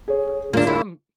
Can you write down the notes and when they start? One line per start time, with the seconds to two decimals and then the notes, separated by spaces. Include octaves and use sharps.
0.08 G#4 C#5
0.53 D3 A#3 D4 F4
0.67 E4